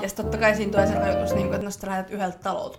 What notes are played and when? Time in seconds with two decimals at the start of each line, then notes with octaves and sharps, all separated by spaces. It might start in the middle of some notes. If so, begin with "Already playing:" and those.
0.23 D2 D3 A3
0.77 F2 D#3 A3 D#5 G5
0.95 D5 F5
1.13 D5
1.31 F2 D3 G3 C5